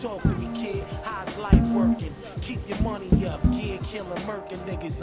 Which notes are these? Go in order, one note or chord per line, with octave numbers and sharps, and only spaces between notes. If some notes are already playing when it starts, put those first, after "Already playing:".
A#3
A#3
B3
A#3
B3